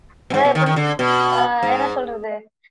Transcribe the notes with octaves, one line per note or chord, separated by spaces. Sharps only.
B2
G#2
B2
D#3
D#3
D3
B2
G#2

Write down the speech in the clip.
அதாவது எப்படின்னா என்ன சொல்றது?